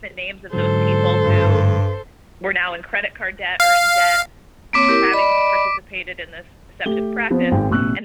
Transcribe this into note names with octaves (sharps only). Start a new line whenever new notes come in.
G#2 D3 F#3 A4 C5
G2
F5
A#3 C4 C#5 D6 B6 D7
E4 G4 A#4
D5 D#5 B5
A3 G4 G7
F3 B3 C4
G#1 D#3 G#3 C4 G5
A1 B2 C#6 E6 F#6